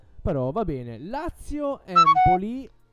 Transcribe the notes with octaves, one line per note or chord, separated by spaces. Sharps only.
E6
C#6
F#5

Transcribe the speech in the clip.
Però va bene, Lazio-Empoli.